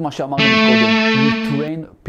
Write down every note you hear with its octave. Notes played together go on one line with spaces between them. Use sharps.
A3